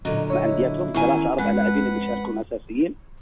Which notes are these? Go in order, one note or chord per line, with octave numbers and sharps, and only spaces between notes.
A#2 D3 F#3 D#5
E4 C#5 D#5
E2 D#3 C#4 G#5
F2 G#3 B4 F#5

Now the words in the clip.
مع أنديتهم. ثلاثة أربع لاعبين اللي يشاركون أساسيين